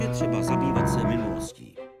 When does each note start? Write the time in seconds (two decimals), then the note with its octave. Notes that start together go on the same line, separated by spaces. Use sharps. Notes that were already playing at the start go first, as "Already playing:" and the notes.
Already playing: B2
0.20 E4
0.48 F#3
0.76 C#2
1.04 E4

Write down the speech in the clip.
je třeba zabývat se minulostí?